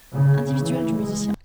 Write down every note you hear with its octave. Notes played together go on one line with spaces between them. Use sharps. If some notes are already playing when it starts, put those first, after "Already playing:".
C#3
E3
G#3